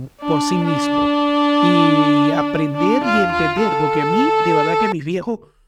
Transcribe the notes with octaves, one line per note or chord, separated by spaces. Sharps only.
D4
D4
D4
F4
F4
A4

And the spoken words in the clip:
por sí mismo y aprender y entender, porque a mí, de verdad que mis viejos